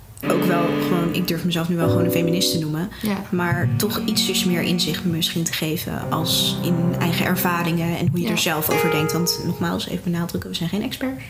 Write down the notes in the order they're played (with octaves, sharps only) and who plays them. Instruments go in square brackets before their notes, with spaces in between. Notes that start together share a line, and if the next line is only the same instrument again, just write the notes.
[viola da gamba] D3 G#3 B3
[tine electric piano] C4 D4 F#4 B4 D5
[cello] F#3 A#3
[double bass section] B1 F#2 C3 E3 G3
[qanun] G#4 A#4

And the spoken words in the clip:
ook wel gewoon, ik durf mezelf nu wel gewoon een feminist te noemen. Ja. Maar toch ietsjes meer inzicht misschien te geven als in eigen ervaringen en hoe je Ja. er zelf over denkt. Want nogmaals, even benadrukken, we zijn geen experts.